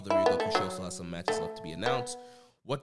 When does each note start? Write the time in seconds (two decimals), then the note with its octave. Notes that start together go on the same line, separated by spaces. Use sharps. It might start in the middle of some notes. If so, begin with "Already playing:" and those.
0.10 E4
0.26 B3
0.40 A3
0.55 F#3
1.28 A3
1.86 B3